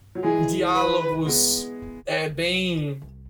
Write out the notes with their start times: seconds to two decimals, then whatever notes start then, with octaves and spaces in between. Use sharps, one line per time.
0.15 F#3
0.23 E3 G#3 G#4
0.74 B4
1.25 G#3 B3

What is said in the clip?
diálogos é, bem.